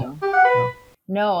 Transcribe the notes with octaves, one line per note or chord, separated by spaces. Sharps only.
G4
F#5
B4